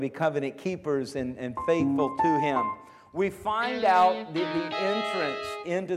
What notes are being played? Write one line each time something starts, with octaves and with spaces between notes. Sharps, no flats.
C6
C#3
C6
A5
C6
A3
E3 D#4
G#4 D#5 E5